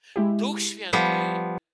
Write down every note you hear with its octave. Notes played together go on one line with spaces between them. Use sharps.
G#3 E4 G4
F3 G3 B3